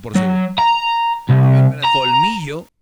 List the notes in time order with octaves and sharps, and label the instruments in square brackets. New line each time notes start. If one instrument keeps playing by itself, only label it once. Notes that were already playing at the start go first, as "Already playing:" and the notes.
[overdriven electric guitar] F#3
A#5
C2
A#5